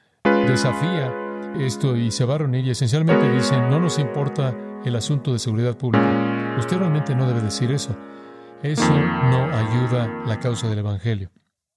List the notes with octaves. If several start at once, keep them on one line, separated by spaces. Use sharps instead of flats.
G#3 C#4 F4 B4
G#3 B3 F#4 A#4 C#5
A#2 G#3 C#4
F2 D#3 A#3